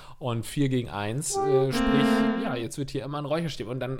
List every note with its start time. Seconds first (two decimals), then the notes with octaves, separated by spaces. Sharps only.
1.33 G4
1.72 A3 A#3 C4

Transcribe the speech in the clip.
Und 4 gegen 1, äh, sprich, ja, jetzt wird hier immer ein Räucherstäbchen und dann